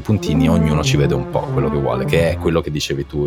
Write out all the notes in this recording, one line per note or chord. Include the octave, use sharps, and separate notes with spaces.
F3
A3
C4
A3
D3
C3
D3
F3
D3
C3
A3
A3
G3
D3
F2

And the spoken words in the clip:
puntini, ognuno ci vede un po' quello che vuole, che è quello che dicevi tu